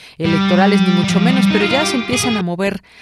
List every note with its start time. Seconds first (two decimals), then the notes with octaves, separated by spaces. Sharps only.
0.25 G3
1.04 G3
1.09 F3
1.30 G3
1.51 D#4
1.61 F4
1.71 F4
1.82 G4
2.13 G#4
2.24 G#4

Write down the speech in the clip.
electorales ni mucho menos, pero ya se empiezan a mover